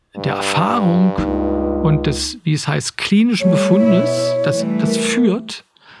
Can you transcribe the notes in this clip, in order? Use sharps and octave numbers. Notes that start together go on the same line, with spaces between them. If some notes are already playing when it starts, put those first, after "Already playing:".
G2
C#2 A#3 D#4
G3 A3 C#5
B2 E4
E3 G3 A3
A#4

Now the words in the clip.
der Erfahrung und des, wie es heißt, klinischen Befundes, das, das führt,